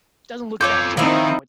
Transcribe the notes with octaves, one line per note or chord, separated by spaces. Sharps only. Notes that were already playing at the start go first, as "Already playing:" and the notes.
F4 A4 C#5 D6 G6
D#3 F3 C4 D#4 E4